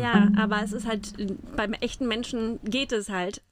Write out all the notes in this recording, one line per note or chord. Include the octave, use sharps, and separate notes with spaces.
F#3 G#3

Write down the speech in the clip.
ja, aber es ist halt, beim echten Menschen geht es halt.